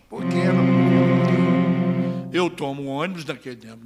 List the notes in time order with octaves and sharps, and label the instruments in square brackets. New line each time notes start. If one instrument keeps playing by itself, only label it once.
[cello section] C3 F3 F#3 C4